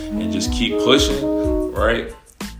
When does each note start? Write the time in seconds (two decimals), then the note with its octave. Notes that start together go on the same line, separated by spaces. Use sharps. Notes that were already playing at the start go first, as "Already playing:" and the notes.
Already playing: D#4
0.11 G#3
0.19 A3
0.43 B3
0.69 D#4 G#4
0.95 G#4
1.20 D#4 G#4
1.45 F#4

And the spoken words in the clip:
and just keep pushing. Right?